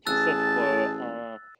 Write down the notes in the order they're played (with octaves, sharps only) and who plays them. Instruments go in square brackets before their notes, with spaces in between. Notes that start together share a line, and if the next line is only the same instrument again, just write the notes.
[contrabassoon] A1 [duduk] G#4 [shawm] A5 [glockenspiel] E6 F#6 A6